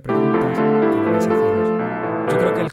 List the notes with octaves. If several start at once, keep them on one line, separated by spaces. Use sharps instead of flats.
D3 A3 E4 G4
F2 F4 A4
D3 A3 F4 A4
A4
G2 E4 G4
F3 A3 B4
A4
G4
G2 F4 A4
F3 A3
B1
A2 E3
B1 G4 B4
A4 C5
A2